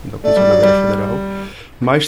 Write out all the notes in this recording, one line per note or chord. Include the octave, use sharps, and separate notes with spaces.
A3 D5
G3
F#3
G3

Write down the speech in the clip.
da Polícia Rodoviária Federal, mas